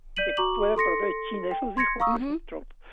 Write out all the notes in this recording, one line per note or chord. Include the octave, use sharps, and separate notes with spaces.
D5 G6 B6 D#7 F#7
F#4 A#5 C#6 D6 F#7
A4 C6 A#6 C#7
G5
C6 G#6 A#6 C#7
F5 A#5 C#6 D#6 E6